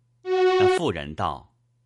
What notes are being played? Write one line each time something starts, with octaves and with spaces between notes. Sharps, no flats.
F#4